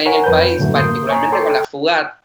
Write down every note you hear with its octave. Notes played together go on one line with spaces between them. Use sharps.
A#4 C#5 F#5 G#5
F2 B4 G6
F#2 A2 D3 F#3 A3
A#3 C6 D#6 G6
C#5 G#5 A#5
A4 G5 C6 D6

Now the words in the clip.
hay en el país, particularmente con la fuga